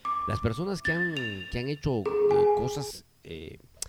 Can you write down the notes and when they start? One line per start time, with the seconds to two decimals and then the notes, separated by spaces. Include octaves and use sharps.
0.05 D6
0.85 A6
1.17 F7
2.06 G#4
2.31 G#5